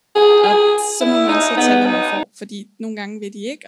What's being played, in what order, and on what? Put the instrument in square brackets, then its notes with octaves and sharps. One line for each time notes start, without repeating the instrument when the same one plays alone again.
[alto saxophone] G#4
G#4
E4
D#4
B3
D#4